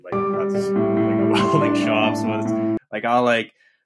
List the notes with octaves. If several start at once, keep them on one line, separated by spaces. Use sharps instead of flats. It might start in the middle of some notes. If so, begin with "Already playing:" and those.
G3 D6
G3
G3
A2
A2
G3
A2 C6
D4
A2
A2 A5
A2
A2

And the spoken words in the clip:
Like that's mm. it's like the welding shop. So it's like I'll like